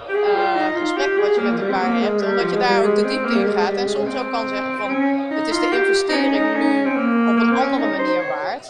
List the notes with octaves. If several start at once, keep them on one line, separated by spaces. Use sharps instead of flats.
G4
G#4
F4
D#4
F4
G4
G#4
A#3
F3
G3
C4
A#3
G#3
G3
F3
G#3
G3
G#3
C4
A#3
G3
G#3
G3
G#3
C4
C#4
D#4
F4
G4
D#4
C#4
D#4
C#4
C4
A#3
A#3
C4
C#4
D#4
C5
C#5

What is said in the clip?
uh, gesprek wat je met elkaar hebt. Omdat je daar ook de diepte in gaat. En soms ook kan zeggen van het is de investering nu op een andere manier waard.